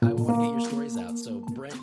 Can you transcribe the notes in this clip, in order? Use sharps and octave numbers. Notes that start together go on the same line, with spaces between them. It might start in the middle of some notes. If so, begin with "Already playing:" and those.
A#2
A#3